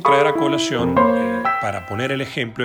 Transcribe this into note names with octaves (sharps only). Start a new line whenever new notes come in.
G#4 A4 F5 B5 C#6 D#6
E4
F2 A#4
A#3 C5 C#5 B5 C6 G#6
G5 E6 B6